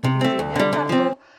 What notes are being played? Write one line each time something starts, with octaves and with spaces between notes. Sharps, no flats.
C3
A3 C4
D2
D3 G3
D3
F3 C4